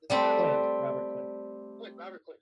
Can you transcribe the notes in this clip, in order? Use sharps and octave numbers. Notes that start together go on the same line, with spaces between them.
G3 A3 C4